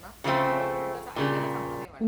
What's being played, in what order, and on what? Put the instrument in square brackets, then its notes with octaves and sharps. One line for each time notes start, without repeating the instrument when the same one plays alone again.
[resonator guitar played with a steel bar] C#3 F3 F#3 A3 C4
A#2 C#3 G3